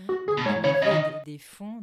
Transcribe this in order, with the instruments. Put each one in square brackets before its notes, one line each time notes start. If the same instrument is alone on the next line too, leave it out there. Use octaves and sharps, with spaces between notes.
[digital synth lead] F#4
G#4
[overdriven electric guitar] B2
[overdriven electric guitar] G#2 [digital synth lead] C#5
[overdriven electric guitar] C#3 [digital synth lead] C#5
[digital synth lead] C#5
[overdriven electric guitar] C#3 [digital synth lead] D#5
[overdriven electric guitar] D#3